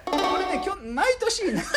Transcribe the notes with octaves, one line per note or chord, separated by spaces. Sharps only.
F#4
D4
G4
F#4